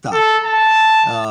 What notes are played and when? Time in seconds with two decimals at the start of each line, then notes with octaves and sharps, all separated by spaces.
0.13 A4
0.44 A5